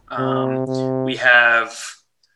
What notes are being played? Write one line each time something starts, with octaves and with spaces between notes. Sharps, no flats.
C3
C3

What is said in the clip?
Um, we have